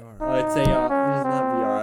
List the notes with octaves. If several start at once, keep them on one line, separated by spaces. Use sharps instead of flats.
D#4
C#4
C4